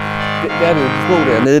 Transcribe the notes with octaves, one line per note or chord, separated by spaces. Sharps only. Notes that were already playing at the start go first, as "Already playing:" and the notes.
Already playing: G#2 D#3
D5
G#2 D#3 F5
G5
F5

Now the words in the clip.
Det, der er det jo de små dernede,